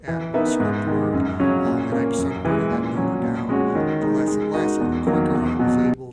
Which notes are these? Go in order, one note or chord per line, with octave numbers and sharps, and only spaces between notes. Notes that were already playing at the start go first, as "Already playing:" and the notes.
E3
B3 D#4 A#4 E5
G#2
D#3 G#3
F#2
C#3 F#3 C#4
A#2
A#3 C#4
F#2
E3 G#3
A#2
F#3 C#4
A#2
G#3 C#4 F#4
D#3
G#3 D#4
G#3
D#4 F#4 A#4 D#5
E2
D#3 F#3 A#3
E2
B2 F#3